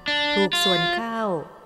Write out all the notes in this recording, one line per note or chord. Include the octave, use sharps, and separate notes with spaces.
D4
F4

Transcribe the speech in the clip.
ถูกส่วนเข้า